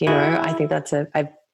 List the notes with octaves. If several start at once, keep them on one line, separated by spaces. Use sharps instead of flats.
E4 F#4 G#4